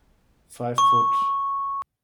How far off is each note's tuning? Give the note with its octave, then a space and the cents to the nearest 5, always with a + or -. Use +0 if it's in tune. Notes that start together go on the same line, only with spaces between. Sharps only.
C#6 -5